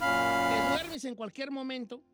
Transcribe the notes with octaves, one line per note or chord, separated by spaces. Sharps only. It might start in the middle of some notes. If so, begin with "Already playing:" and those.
F#2 A#2 C#4 F5 B5 F6